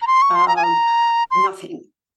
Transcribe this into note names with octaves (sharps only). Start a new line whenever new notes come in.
A#5
C6
C#6
C6
A#5
G#5
A#5
C6